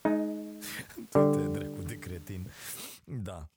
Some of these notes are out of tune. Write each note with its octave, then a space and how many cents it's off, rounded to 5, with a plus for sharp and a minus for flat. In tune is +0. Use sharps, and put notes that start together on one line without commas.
G#3 +30 D#4 +0
D3 +0 G3 +0